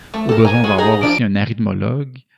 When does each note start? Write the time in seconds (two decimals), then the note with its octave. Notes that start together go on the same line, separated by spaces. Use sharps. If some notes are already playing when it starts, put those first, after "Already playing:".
0.14 A3
0.29 A4 A#4
0.45 G#5 A#5
0.64 G#3 F#4
0.78 D#4 G#4 A#5
1.01 F3 D4 F4 D7